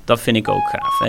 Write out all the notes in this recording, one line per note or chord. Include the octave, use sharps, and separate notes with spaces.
G#5
C#6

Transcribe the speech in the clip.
Dat vind ik ook gaaf. Hè.